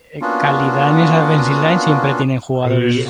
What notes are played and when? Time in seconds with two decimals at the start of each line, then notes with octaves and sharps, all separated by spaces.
0.21 A#3 B3 C#4 D4 F4 F#4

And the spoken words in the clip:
eh, calidad en esa defensive line siempre tienen jugadores.